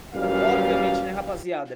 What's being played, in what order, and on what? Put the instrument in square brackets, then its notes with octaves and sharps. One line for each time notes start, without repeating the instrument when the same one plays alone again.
[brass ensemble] A1 F#2 A#2 G3 F5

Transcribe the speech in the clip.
Obviamente, né, rapaziada?